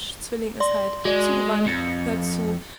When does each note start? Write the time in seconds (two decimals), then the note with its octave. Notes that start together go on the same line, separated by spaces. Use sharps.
0.60 D5 C6
1.05 G#3 F#4 D5
1.67 F2 C#7